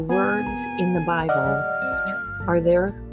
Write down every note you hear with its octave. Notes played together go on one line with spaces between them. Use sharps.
B3 G#5
D5 D#5 F#5 F6